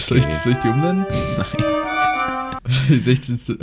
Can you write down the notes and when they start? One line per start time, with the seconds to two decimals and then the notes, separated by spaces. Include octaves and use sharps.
0.18 E4
0.51 G4
1.02 D5
1.55 D#4 D5
1.85 F#5 D6
2.16 C4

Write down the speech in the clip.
soll, ich, soll ich die umnennen? Nein. Die 16.